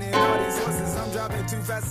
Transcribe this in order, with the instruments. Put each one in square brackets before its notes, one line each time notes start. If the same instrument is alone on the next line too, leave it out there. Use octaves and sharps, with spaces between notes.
[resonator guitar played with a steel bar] F#3 C4 C#4 A4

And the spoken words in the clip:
in all these horses. I'm driving too fast